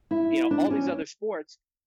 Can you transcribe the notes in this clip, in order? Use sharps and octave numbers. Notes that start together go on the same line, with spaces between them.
E4
D4
C#4